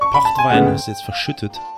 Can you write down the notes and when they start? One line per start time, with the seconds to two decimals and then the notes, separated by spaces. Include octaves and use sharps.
0.01 C#6
0.14 B5
0.25 A5
0.38 G#5
0.49 D2 C#3 G#3 B3 F#5